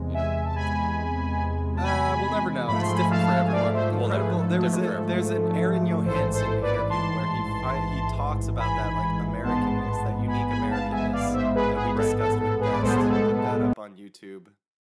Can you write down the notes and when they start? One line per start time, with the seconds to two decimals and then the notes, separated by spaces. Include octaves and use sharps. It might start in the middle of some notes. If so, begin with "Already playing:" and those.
Already playing: E2 C3 G#3
0.14 E5 G#5
0.45 A5
0.56 G#5 B5
1.76 A5
1.83 G#5 B5
2.67 G#2 F3 A3 B5
2.82 C6
2.94 G#5 B5
3.10 F5 A5
3.46 G#5
3.52 D5 F5
3.73 C5 E5
4.15 G#4 B4
4.37 A4
4.79 A4
6.05 A1 G#2 E3 A4 C5
6.34 A4 C5
6.62 B4 D5
6.90 A5 C6
8.59 G#5 B5
9.43 A1 G#2 G#3 B3 A5 C6
10.27 G#5 B5
10.49 G#5 B5
10.70 F5 A5
10.91 E5 G#5
11.12 D5 F5
11.33 C5 E5
11.55 G#4 B4
11.76 G#4 B4
11.97 A4
12.19 A4
12.40 A4
12.60 G#4 B4
12.72 D5
12.81 B1 A2 G#3 B3 A4 C5
12.99 G#4
13.10 A4
13.38 A4